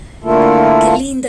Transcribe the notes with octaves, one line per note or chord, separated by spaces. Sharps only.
D3 A3 A#3 E4 F4 A4